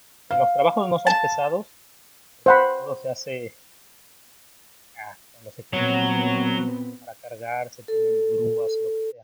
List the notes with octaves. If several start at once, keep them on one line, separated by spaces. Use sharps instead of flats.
F5
A5
C5 F#5 B5
A#2 F#3 B3 C4 C#5
A4